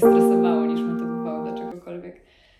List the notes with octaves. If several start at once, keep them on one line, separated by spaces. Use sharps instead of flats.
A#3 G4